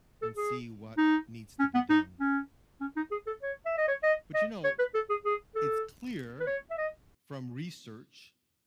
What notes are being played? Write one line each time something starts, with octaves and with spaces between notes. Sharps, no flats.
A4
G#4
D#4
C#4
B3
D#4
C#4
C#4
D#4
G#4
A4
C#5
E5
D#5
C#5
D#5
D#5
C#5
B4
A4
G#4
G#4
A4
B4
C#5
E5
D#5